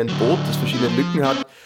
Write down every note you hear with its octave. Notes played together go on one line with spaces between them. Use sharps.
D3 F#3
A3 E4
F3
C4 C#4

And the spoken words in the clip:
ein Boot, das verschiedene Lücken hat